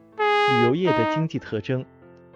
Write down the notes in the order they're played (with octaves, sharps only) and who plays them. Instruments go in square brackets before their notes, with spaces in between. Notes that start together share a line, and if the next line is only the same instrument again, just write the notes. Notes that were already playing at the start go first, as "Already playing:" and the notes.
[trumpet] G#4
D#4